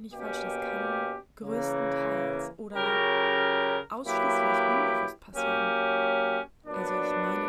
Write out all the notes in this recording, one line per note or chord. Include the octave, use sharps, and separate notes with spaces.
B2 A#3 C#4 G4
C#3 E3 A#3
C#3 F#3 C#4 G4 A#4
F#3 A#3 E4 G4 B4
F#3 A#3 C#4 G4
A#2 F#3 B3 D4